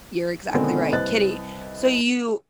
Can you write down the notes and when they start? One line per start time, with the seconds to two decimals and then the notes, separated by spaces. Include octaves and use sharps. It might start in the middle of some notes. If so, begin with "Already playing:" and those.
0.54 B2 D3 D#3 G#3 B3 C4
0.93 C2 B4 C5 D#5 F#6 A6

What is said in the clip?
you're exactly right, Kitty. So you